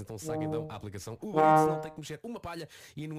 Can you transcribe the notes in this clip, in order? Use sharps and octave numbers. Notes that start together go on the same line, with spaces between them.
D#3
D#3